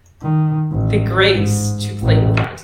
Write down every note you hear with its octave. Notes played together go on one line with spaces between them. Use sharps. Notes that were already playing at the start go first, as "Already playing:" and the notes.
D#3
A1
G#2
A1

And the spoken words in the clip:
the grace to play with that.